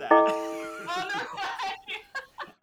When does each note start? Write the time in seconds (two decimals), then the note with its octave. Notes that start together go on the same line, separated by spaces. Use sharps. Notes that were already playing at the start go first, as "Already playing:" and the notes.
0.11 E4 A4 D#5 G5 D6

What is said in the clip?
that. oh no way!